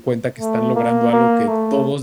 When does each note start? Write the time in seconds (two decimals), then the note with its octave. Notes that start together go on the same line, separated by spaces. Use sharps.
0.40 A3
0.75 A#3
1.12 A#3
1.48 A3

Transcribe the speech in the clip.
cuenta que están logrando algo que todos